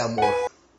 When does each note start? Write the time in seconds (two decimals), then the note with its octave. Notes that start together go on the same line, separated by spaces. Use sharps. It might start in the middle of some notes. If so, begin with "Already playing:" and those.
0.18 F#5
0.22 B4 G#5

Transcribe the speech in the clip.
amor.